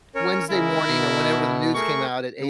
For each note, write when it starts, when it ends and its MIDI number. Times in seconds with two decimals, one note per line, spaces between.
0.15 0.45 61
0.15 0.45 70
0.15 0.45 73
0.50 0.78 49
0.50 0.78 56
0.50 1.61 64
0.50 1.47 70
0.88 1.75 47
1.75 2.05 57
1.75 2.05 68
1.75 2.05 70
1.75 2.04 85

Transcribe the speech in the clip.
Wednesday morning or whenever the news came out at eight.